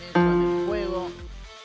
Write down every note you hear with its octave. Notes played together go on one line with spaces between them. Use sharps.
F3